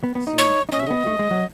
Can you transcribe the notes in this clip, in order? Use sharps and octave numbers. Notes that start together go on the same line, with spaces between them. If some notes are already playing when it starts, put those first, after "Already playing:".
B3
B3
D#4
C#5
D#4
C#4 D#5
E5
B3 D#5
A3
G#3
F#3